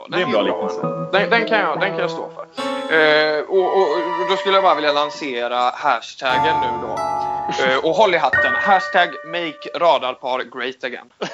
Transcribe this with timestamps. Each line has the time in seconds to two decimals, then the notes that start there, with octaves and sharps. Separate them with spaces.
0.16 F#5 C6
0.34 C#4 E4 A4 B4 C5 B5
0.48 A4 C5 D5 F#5
0.83 E3 B3 C#5 D#6
1.14 F3 C5
1.38 D#4 A#4 C5 E5
1.75 E3
2.58 C4 C#4 A4 C#5
3.54 D5 A#5 B5
6.30 F#1 D2 D3 D4 F5 E7
6.97 E5 G#5 B5
7.89 C#5
8.33 D5 F#6 A#6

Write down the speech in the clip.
Den Det är en ju bra liknelse. ändå. Den, den, kan jag, den kan jag stå för. Eh, och, och Då skulle jag bara vilja lansera hashtaggen nu då. Eh, och håll i hatten. Hashtag make radarpar great again.